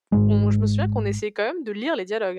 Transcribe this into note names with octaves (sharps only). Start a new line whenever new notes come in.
G#1 C#2 G#2 G#3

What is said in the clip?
je me souviens qu'on essayait quand même de lire les dialogues.